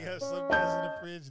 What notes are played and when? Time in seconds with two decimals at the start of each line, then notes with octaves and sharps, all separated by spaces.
0.21 C#4
0.50 D#5 A5 G6